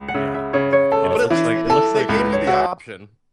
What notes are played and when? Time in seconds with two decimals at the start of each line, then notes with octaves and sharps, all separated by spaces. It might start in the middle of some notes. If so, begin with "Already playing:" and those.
Already playing: C#2
0.08 F#5
0.14 C#3 E5
0.34 E5
0.53 C#3 C#5
0.73 C#5
0.92 A4
1.30 E3
1.70 A4
2.09 C#2
2.20 B4
2.33 C#5
2.47 F#4 E5